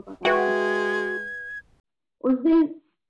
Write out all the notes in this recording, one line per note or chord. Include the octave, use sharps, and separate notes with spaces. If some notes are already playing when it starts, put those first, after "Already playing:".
G#3 F#4 B4 E5 G5 G#6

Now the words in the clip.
पता होता है। उस दिन